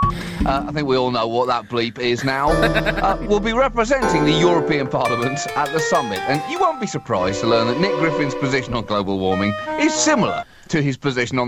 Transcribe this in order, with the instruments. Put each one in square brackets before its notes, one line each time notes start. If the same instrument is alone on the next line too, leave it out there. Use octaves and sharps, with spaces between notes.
[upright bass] F3
D4
[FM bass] D1 [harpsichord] D#2 E3 D5
[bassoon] D2 [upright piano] B3 G4 A4 [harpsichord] B4 C5
[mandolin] D5
F4
A4
G#4
A#4
G#5
G4
C5
E6
[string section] D4 F#4 B4 C5 D5
[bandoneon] D#5
D#4
B2
F5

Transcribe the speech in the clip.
uh, I think we all know what that bleep is now. Uh, will be representing the European Parliament at the summit, and you won't be surprised to learn that Nick Griffin's position on global warming is similar to his position on